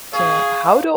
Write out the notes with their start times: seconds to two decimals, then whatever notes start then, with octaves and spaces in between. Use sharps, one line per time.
0.13 G#4 F5 C#6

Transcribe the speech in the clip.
te houden?